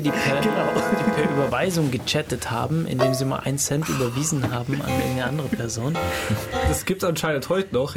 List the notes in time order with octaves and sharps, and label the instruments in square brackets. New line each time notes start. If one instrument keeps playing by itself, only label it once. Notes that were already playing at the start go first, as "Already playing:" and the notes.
[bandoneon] E3 A3 A#3 G#4 B4 C5
[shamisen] F#4 D#5 E5
[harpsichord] G4 C5 C#5 G5 G#5
F3 G3 D#4 G4 A4
B3 C4 A#4 G5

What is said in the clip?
die per, Genau. die, die per Überweisung gechattet haben, indem sie mal einen Cent überwiesen haben an irgendeine andere Person. Das gibt es anscheinend heute noch.